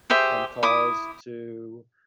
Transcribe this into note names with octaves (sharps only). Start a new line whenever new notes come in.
G4 G#4 C5 E5
E4 D6 D#6